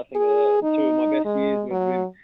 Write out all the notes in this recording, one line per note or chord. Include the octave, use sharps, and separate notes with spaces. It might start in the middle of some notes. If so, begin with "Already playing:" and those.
G#4
D#4
G#3
F#3